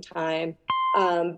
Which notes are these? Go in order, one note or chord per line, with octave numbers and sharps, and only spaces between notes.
C6